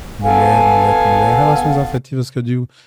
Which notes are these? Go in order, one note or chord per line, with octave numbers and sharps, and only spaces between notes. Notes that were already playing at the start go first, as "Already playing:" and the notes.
B3 A4 F5 G#5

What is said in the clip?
mulher, mulher com mulher, relações afetivas que eu digo